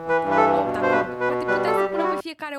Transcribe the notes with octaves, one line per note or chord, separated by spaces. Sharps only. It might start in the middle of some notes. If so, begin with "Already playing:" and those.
Already playing: E3
B4
G2
B4
A4
B2
C5
B4
B2
B4
G3 B4
A4
G4
G3
E4
F#4